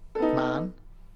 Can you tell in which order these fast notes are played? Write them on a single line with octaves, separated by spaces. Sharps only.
A4 B3 D#4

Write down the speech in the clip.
man